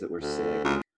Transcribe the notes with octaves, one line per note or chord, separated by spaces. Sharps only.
D2
C#2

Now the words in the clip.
that we're sick